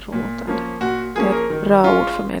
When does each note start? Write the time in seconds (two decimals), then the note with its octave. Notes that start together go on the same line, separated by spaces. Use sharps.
0.12 A#2
0.47 F3 A#3 C#4
0.81 A#2 F#4
1.15 F3 A#3 C#4 G#4
1.32 A#4
1.50 D#3
1.84 G#3 C#4 F4